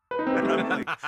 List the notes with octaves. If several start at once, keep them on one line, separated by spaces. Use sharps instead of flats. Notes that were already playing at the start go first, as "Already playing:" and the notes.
B4
D#4
C4
G4
A3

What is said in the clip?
and I'm like,